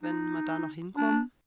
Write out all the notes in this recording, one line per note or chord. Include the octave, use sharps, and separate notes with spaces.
D#4
D4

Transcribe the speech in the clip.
wenn wir da noch hinkommen?